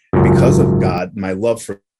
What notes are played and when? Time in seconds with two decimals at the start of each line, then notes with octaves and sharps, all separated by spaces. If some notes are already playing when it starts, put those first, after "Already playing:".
0.13 G#1 C#2 F#2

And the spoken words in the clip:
And because of God, my love for